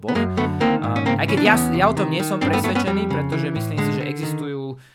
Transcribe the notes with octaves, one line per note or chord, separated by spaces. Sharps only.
B3
F#2 G#3 A#3
D3 A3 B3
D#3 A#3 C4
G#2
C#4
C#3 A#3 C4
E3 C#4
D4
B3 C#4
E2
C3
D#3
D#3
G2 C4 D4
A3 B3
G2 A3 B3
B3 C#4
F2 G3
C#3
E3
A2
D3 G#3
D3
D#3